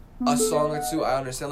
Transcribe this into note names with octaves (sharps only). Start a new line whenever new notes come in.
B3
A4
D#5
F#5
D5